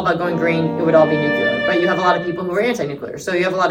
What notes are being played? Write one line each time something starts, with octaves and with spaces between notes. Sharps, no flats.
G2 A#3
D5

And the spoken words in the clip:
about going green, it would all be nuclear. But you have a lot of people who are anti-nuclear, so you have a lot